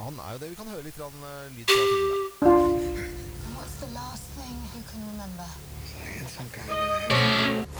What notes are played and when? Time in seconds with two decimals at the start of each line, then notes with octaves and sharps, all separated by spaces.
1.68 G4
2.42 D4 F4
6.70 D#5
7.10 B2 F#3 A3 C4 C#4 D5